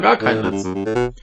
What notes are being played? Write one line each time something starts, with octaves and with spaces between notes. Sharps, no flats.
A2
F#2
G2
F#2
G2
A2
B2